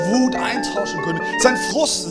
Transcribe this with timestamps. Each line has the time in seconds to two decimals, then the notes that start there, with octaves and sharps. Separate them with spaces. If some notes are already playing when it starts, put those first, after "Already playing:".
Already playing: C5 A5
0.14 A4
0.35 F5
0.56 D4
0.77 A#4
0.98 G4
1.20 A4 A5
1.33 A#5
1.41 A4 A5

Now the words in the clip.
Wut eintauschen könnte, sein Frust,